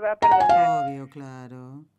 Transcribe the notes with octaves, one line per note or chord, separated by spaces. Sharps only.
A#5
F#5
G#5
F5